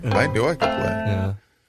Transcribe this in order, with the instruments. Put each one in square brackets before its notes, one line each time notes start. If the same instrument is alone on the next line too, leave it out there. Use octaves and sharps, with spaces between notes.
[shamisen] C4 B4
[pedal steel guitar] A3 [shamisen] C4 E5 F5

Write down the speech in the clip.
Yeah. I knew I could play. Yeah.